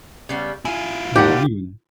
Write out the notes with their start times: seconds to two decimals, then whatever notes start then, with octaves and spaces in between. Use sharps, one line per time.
0.29 C#3 G3 B3
0.65 E4 F4 G#5
1.16 D#2 D3 G4 F#5